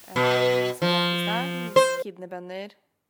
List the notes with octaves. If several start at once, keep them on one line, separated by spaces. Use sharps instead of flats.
B2
F3
C5